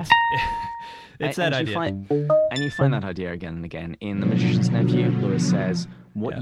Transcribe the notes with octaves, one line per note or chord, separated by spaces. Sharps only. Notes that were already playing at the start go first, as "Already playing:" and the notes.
A#5
G2
D3
D#4
A6
C#3
B2 D3 F3 F#3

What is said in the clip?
It's, it's And- that and you idea. find- and you find that idea again and again in The Magician's Nephew. Lewis says, "What Yeah.